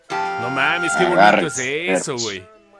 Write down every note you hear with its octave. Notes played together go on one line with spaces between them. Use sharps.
F2 G4 F5 A5
G5 F6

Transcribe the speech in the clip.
No mames, qué bonito es eso, güey.